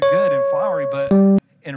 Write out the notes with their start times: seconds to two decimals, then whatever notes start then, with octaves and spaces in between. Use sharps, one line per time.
0.02 C#5
1.11 G3